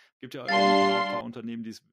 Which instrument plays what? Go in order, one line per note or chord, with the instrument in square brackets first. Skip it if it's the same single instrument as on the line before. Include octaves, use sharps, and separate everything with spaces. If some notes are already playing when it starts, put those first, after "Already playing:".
[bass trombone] G3 [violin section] D4 C6 C7 [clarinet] F5 [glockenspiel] A5 A6